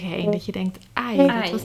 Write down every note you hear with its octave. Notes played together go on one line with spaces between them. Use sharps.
G#3
C#4